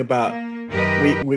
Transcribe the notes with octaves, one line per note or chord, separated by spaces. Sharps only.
A#3
F#2 D#3 G4 A#4 B4 D#5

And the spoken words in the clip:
about we, we,